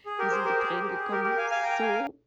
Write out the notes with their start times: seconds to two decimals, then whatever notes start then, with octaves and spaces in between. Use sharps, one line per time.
0.06 G#4
0.19 G4 A#4
0.31 G#4 C5
0.45 G4 A#4
0.58 G#4
0.72 G4
0.85 G4
0.98 G#4
1.11 G4 A#4
1.24 G4 A#4
1.37 F5 G#5
1.50 F5 G#5
1.63 G5 A#5
1.81 F5 G#5